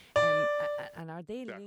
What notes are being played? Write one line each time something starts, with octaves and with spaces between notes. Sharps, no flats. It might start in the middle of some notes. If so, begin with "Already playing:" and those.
D5